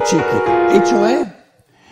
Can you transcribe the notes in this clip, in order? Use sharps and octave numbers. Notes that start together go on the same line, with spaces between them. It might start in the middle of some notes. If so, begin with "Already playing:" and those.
Already playing: G#4 A#4 B4 D5
F#4 A#4
F4 G#4